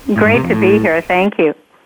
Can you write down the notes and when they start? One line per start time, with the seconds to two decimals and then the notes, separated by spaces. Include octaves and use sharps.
0.16 A2
0.25 G#2
0.34 C3
0.43 F2
0.53 A2